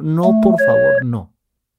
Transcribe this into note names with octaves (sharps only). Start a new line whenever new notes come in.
A3
C#5